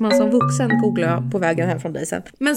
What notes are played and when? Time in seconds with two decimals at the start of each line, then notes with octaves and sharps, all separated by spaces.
0.10 B3 C#5
0.41 C#3
0.70 A#3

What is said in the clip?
man som vuxen? Googlar jag på vägen hem från dig sen. Men